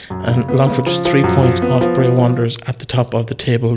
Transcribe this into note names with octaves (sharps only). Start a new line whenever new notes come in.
F#2
C#3
B3
C#3
F3
F3
F#2
F3
B3
F3
B3
F3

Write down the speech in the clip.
and Longford just three points off Bray Wanderers at the top of the table.